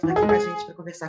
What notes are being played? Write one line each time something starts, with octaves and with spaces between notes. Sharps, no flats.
E3
F#4
G#4
G#3
G#4